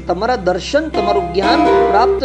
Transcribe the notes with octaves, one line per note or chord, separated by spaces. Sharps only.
F4 G#4
D#4 E4 G#4 F5
F4 G4 A#4 B4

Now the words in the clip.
તમારા દર્શન, તમારું જ્ઞાન પ્રાપ્ત